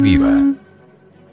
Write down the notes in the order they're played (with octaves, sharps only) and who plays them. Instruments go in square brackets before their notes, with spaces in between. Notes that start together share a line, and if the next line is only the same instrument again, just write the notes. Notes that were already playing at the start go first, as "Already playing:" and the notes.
Already playing: [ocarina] C#4